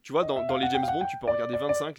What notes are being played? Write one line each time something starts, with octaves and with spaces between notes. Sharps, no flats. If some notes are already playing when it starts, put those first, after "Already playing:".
D#5
E5
F5
F#5
G5
F5
F#5
G5
D5
D5
D5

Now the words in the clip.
Tu vois, dans, dans les James Bond, tu peux en regarder 25.